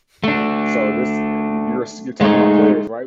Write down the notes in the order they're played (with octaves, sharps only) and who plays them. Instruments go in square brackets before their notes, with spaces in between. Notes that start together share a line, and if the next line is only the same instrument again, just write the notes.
[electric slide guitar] A3 D4
G#3 A3 D#4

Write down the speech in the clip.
So this you're you're talking about players, right?